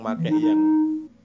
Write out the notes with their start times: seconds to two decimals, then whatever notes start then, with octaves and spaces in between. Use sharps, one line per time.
0.06 A#3
0.18 E3
0.30 D#4
0.41 D#4